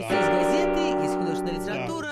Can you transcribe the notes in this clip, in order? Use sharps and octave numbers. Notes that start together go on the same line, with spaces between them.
F#3 D4 G4 A#4